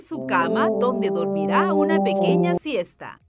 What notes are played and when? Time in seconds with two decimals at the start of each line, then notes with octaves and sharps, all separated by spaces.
0.13 C3
0.43 A3
0.73 G3
1.92 G3
2.21 F3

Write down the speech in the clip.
su cama donde dormirá una pequeña siesta.